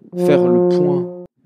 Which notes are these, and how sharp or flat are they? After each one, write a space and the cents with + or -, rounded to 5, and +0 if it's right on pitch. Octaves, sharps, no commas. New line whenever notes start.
F3 +35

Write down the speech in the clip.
faire le point